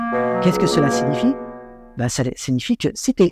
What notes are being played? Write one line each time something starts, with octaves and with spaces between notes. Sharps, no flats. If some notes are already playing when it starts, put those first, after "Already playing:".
Already playing: A#3
B2
F#3
C#2
A#3
B2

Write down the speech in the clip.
Qu'est-ce que cela signifie? Ben, Ça signifie que si